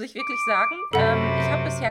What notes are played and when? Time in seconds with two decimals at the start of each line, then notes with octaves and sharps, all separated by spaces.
0.20 D6
0.93 F#2 C3 A4 F#5 B5